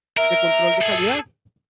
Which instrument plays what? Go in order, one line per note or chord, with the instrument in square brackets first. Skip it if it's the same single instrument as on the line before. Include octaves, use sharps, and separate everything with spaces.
[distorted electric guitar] A#4 [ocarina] E5
[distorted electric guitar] G#4 A4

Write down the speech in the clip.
de control de calidad.